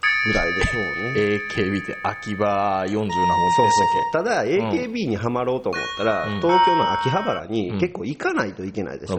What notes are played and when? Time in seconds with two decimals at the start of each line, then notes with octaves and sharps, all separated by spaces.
0.03 D#6 G#6 A6 C#7 D7
3.10 A#5
5.73 C#6 F#6 A#6
6.49 A#5 E6 G6 C#7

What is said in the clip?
ぐらいでしょうね。AKB って秋葉40何本でしたっけ？ただ、AKB にはまろうと思ったら、うん東京の秋葉原に結構行かないといけないでしょ。